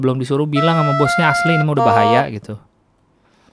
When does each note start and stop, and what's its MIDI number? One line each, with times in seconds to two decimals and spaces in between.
0.56 1.03 76
1.05 1.62 77
1.77 2.19 58